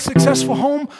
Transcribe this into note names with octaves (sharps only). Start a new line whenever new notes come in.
C3 E3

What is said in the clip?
successful home?